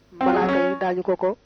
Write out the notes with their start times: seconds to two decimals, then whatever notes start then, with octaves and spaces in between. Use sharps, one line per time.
0.21 C4
0.28 F4
0.35 G#4
0.42 F#3
0.49 C#4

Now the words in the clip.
malaaka yi daañu ko ko